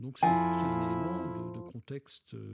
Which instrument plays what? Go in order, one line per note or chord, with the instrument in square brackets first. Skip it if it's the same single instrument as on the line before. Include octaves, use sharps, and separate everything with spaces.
[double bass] F2 E4 [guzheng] F3 [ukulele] G#5